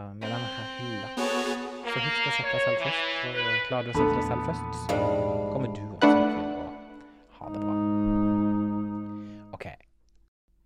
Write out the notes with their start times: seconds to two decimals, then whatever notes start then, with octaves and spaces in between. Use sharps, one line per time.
0.21 C4
1.17 B3 F#4 G#4 A4 C#5
1.84 A#3
2.43 C#5
2.78 E3
3.34 B4
3.94 A#1 E2 D3 A3 B3 A5 B5
4.89 G#2 G3 D4 F5
6.01 A3 D4 B4 F#5
7.45 G#2 D#4